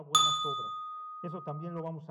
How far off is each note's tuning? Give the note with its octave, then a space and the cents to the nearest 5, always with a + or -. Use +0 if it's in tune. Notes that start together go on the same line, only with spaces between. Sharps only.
D#6 -5